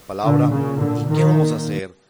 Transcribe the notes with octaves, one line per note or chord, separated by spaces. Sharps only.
A#2 D3
C#3
D3
D#3
A#2